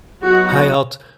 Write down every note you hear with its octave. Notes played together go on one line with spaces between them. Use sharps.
F#3 B3 D#4 F#4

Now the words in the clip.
Hij had